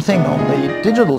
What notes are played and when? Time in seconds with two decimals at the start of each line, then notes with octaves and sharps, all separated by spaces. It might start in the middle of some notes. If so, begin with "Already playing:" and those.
0.11 C3 G#3 B3 D4
0.37 F4 G#4 D#5
0.55 D#4
0.68 D5 A#6
0.87 F5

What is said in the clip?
thing on the digital